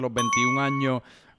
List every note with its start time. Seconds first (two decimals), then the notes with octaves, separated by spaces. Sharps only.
0.18 C#6
0.33 C#7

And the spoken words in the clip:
los 21 años,